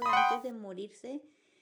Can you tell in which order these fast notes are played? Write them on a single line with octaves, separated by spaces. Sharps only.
B5 D#6 C6 F#5 G5